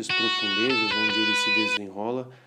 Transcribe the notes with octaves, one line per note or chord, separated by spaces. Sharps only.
F#4
A4
B4
B4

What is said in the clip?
as profundezas onde ele se desenrola